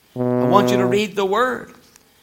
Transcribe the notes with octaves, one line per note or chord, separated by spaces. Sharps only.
B2